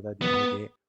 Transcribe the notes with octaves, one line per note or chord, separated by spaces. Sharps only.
B3